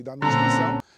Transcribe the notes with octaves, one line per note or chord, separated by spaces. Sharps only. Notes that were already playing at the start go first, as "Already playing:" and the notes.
A#2 D3 C4 C#4 A#5